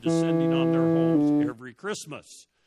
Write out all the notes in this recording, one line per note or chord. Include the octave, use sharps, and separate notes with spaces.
E3
D3